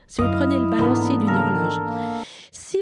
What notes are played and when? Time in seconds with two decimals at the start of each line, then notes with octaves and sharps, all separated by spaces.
0.18 F#2 D3 E4 D#5 F5
0.78 G#2 D3 E3 A#3 B3
1.27 C#3 A4 A#4
1.51 D#3
1.82 A#3